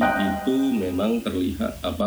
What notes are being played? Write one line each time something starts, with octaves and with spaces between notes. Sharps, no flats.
D#5 G5 F#6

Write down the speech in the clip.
itu memang terlihat apa